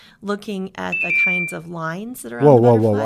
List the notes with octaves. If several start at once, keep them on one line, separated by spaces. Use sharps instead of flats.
E7
D#7
D7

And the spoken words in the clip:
looking at the kinds of lines that are Whoa, on the whoa, whoa!